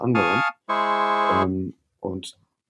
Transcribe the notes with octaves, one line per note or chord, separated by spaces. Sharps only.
F5 G#5 A5 C#6 D#6 F6
G#3 E4 G#4 C5 C#6